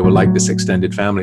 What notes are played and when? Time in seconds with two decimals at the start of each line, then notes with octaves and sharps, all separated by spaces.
0.04 A2 F#3
0.15 F3
0.26 F#3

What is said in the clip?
were like this extended family.